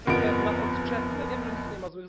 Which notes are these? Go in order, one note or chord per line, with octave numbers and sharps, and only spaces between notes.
G1 F2 F3 B3 A#4 D7